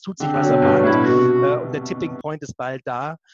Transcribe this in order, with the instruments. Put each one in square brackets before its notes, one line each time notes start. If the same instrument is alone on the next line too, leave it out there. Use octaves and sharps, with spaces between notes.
[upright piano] D3 [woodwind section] C4
[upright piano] D3
[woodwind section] F#3
[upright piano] B2
[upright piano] G2 [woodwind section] A3
[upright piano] G2
[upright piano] A2 [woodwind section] E4
[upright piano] B2
[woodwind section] F#4
[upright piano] B2
C3